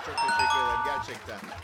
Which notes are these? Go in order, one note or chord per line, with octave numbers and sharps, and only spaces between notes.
A#5
F#6
A5
D6